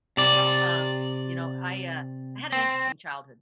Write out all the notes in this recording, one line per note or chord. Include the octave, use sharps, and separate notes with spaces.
C3 D5
C4